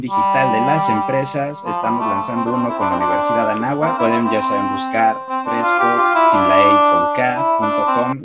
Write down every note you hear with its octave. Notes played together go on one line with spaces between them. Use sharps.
G3
F3
G3
A3
C4
D4
C4
E4
D4
C4
D4
A#3
C4
E4
C4
C4
D4
F4
G4
F4
E4
D4
E4
D4
C4